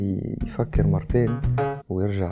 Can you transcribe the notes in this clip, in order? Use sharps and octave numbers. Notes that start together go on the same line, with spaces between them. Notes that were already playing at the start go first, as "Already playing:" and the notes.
Already playing: A#3
A#3
D#3
D#3
D#3
C#3
B2
C#3